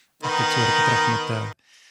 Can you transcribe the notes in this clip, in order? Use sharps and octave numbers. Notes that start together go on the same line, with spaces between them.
D#3 B3 D#4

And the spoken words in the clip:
Ek het so rukkie terug met 'n